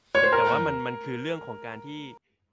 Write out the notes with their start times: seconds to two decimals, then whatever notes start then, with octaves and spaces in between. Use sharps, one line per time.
0.15 C#5
0.23 C5
0.32 A#4